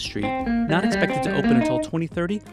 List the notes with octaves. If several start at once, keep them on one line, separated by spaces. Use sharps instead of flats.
C4
A#3
G3
A#3
G3
C4
G3
A#3
D#4